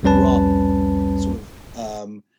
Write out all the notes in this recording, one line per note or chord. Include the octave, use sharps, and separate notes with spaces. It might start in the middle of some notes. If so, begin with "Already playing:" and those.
C2 F2 G3 C#4 B4 A5